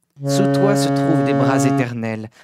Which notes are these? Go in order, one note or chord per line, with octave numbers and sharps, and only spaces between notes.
C#3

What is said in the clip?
Sous toi se trouvent des bras éternels.